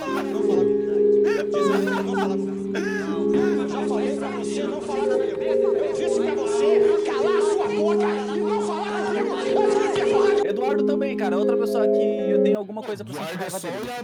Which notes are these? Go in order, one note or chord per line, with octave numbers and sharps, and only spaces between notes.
G#3 C#4 F4 G4
G#4
A#4
G#4
G#4
G3 A#3 C#4 G4
G#3 C#4 F4 G#4
A#3 E4 G4
G#4
C5
G4 A#4
G#4 C5
G4 A#4
G#4
A#3 E4 G4
G#4
G#4
G4 A#4
G4
G#4
G4
G#4
G#3 E4
A#3 C#4 E4 G4 A#4
G#4 C5
G4 A#4
G#4
G#3 C4 E4
G#4 C5
C5 E5
A#4 C#5
C#5
G3 C4 E4 G#4 C5